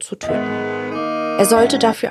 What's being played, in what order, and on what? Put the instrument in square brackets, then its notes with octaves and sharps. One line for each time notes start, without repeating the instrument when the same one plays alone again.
[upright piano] D#5
[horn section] G#2 D#3 G#3 B3 [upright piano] E5
[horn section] D#3 A#3 D#4
[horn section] G#2 D#3 F#3 C#4 [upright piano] E5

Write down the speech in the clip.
zu töten. Er sollte dafür